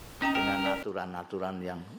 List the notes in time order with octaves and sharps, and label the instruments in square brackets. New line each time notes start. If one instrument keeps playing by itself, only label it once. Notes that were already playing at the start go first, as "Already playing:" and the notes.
[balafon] C#4 G5 A#5 [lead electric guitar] D#4
[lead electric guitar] A#4 [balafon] G5
[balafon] D5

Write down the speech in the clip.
dengan aturan-aturan yang